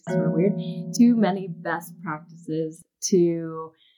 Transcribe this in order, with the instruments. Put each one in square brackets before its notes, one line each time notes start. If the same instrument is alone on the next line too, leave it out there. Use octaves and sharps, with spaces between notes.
[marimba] E3 F3 G#3 A#3 F#4 C#5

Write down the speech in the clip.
It's sort of weird. Too many best practices to